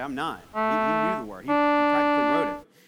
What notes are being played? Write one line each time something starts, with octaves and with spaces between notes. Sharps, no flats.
A3
D4